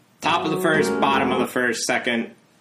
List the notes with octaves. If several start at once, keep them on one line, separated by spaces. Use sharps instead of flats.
F#3 E5
G#3 A3 C#4 G4 A#4
F2 F#4 G#4 A4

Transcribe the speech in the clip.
top of the first, bottom of the first, second,